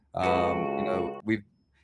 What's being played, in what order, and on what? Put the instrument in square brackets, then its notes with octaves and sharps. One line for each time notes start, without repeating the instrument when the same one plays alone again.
[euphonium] C#2 [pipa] C3 A4 B4 [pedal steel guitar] F#4